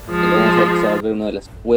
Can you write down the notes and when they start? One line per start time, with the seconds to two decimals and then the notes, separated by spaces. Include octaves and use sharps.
0.10 F3 G#3